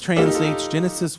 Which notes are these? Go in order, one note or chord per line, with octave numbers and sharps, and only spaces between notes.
A#2 G3 D4 F4 A4
D#4 G4
F4 A4
D#4 G4